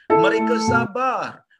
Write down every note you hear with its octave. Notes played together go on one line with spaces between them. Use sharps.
E4 A4
A3
B2